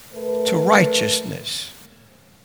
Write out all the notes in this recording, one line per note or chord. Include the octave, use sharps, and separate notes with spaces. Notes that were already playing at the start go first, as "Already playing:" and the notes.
A3 A#4 B4